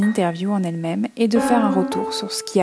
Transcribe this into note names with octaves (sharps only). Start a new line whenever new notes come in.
A#6
C4 C#4 G#5
A4